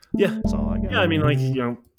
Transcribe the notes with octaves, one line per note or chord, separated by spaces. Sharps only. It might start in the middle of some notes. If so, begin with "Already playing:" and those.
A3
E1 G3 A3
G2
C3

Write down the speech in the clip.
Yeah. That's all I got. Yeah, I mean, like you know,